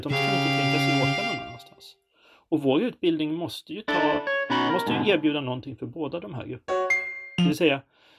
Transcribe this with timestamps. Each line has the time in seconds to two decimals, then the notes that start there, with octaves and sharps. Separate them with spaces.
0.10 C#3 G4 F5
3.88 D4 E4 A4
4.27 C#5
4.50 B2 B3 C#4 D#4 F#4 B5
4.70 A#4
4.87 G#2 B2 D3
6.68 F#4 C#5
6.90 C7
7.38 F3 F7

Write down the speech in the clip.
De kan inte tänka sig att åka någon annanstans. Och vår utbildning måste ju, ta, måste ju erbjuda någonting för båda de här grupperna. Det vill säga,